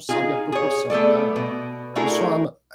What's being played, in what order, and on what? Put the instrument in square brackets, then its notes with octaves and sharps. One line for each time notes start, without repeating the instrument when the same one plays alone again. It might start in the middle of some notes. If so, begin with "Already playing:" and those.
[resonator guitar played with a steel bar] D#4 F4 G#4
G#4 C#5
A3 B3 A4 D5
B2
A3 D4 E4 F#4 G#4 A#4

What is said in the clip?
sabe a proporção, tá? Ele só